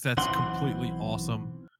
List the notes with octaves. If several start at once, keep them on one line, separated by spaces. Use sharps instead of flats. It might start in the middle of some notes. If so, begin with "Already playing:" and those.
B1 E3 C4 F#5 C6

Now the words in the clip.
That's completely awesome.